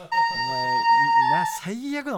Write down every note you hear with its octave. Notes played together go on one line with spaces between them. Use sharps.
A#5
A5